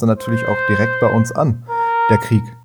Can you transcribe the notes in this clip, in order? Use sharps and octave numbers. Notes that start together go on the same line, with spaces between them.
C5
A#4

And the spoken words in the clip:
dann natürlich auch direkt bei uns an, der Krieg